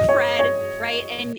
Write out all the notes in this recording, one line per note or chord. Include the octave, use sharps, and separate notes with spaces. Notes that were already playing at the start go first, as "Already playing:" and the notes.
Already playing: D#5
C#5
C#5